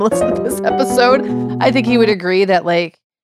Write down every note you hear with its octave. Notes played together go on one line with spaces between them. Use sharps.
F3 C#5
D#5
G3 D#5
G3
G3 F#5
B3
G#3
B2
B2
B2
A#3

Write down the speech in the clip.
to listen to this episode. I think he would agree that like